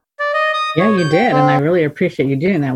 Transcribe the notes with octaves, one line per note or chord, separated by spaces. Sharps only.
D5
D#5
D#6
C#5
G6
G5
C4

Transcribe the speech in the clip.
Yeah, you did, and I really appreciate you doing that.